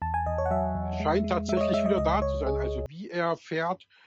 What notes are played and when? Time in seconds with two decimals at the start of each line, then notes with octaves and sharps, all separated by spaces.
0.02 E2 A5
0.14 G#5
0.26 E2 D#5
0.38 C#5
0.46 F#5
0.51 F#3 E5
0.75 E2
1.00 G#3
1.24 G#3
1.49 G#3 E5
1.57 C#5
1.61 D#5
1.73 G#3 E5
1.86 D#5
1.98 C#2 D#5
2.22 C#2 C#5
2.47 C#2 G#4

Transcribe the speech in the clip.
scheint tatsächlich wieder da zu sein. Also wie er fährt,